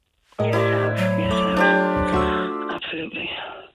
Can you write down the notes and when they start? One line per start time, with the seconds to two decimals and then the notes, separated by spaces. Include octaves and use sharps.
0.40 A2 A#4 D#5
0.53 E4 G4 C5 D5
0.97 F#3
1.31 A3 D6
1.57 D4 F4 G4 C5
2.13 A3 F#4 C6 E6